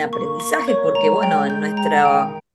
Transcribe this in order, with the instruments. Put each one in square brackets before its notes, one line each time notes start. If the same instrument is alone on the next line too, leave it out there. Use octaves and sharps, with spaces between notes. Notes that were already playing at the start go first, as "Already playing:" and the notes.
Already playing: [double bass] A#3
[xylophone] C#6
C#6
C#5
[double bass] G#3 [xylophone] A#5
[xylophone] G5
G6
A#5
[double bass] D#3 [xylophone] G5